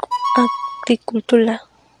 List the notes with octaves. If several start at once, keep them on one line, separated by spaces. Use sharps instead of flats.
B5
C#6
C#6